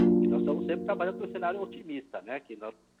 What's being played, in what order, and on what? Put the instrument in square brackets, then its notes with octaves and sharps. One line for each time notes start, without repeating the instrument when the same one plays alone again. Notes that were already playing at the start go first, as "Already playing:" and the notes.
Already playing: [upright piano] F#3 A#3 D4 F4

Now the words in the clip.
E nós estamos sempre trabalhando com um cenário otimista, né, que nós